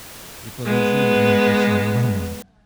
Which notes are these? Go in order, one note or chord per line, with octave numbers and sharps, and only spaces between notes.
G#3 B3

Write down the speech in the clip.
и положил, и он кричал, мама,